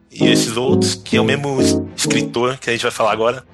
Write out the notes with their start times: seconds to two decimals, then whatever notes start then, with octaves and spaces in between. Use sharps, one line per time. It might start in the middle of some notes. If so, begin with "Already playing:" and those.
0.20 D#3 G#3 C4 D#4 F#4
0.66 G#2 F#3 C4 F#4
1.12 A2 E3 A3
1.58 F#2 E3 A3 D#4 F#4
2.04 D#3 A3 C#4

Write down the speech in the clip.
E esses outros, que é o mesmo es- escritor que a gente vai falar agora,